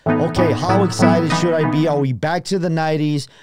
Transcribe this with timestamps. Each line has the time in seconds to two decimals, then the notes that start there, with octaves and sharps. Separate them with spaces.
0.06 A2 E3 B3 D#4
0.36 A2 E3 B3 D#4
0.68 A2 F#3 B3 E4
0.99 A2 F#3 B3 E4
1.30 E3 B3 D#4
1.61 E3 B3 D#4